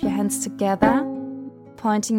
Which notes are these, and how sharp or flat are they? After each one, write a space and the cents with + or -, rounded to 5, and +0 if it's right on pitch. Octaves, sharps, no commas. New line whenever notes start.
C4 +45
C4 +40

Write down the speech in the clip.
your hands together, pointing